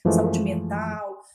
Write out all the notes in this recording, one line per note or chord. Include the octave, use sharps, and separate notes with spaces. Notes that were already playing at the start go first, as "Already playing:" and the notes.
F#2 E3 F3 G#3 A3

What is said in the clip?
Saúde mental,